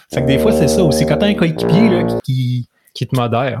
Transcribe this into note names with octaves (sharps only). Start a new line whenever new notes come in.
D#2
A#1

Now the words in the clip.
Fait que des fois, c'est ça aussi. Quand t'as un coéquipier, là, qui, qui, te modère.